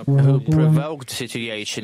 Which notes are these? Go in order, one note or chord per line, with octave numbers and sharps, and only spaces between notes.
C#3
D#3